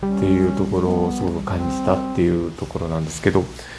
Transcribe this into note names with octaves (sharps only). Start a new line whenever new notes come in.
G3 C#4
B3
C4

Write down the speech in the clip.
ていうところをすごく感じたっていうところなんですけど。